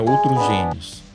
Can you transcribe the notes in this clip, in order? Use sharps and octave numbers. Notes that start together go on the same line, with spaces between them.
G#3 G#5
B3 D4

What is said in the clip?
outros gênios.